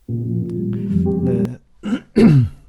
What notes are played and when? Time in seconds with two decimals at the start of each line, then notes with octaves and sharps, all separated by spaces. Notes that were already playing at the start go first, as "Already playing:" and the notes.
0.08 A#2
0.25 F3
0.41 A#2
0.58 G3
0.74 G3
0.90 F2
1.06 G3 G4
1.22 G3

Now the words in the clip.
네.